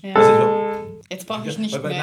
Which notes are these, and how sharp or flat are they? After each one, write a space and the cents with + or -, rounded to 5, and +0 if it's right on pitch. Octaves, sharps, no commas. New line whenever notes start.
G#3 -25 A4 +0